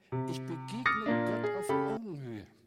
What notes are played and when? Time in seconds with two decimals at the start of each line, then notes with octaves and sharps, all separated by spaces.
0.12 C3
0.86 D6 D#6 F6 A6 A#6 C#7
1.06 A#2 A#3 D4
1.44 G#4
1.69 C#3 G4 A4 B5